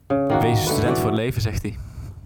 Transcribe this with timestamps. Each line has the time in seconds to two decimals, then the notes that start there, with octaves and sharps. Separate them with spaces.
0.10 C#3
0.30 D#3 A#3 F#4
0.67 D3 A3 F#4 B4
0.86 E3 F#4 D5